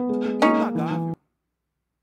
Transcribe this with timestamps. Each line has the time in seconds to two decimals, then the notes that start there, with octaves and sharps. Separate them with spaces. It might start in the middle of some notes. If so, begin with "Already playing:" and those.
Already playing: B3
0.09 G#3
0.25 G#3
0.42 A#3 C#4 D#4
0.59 A#3
0.75 E3
0.91 E3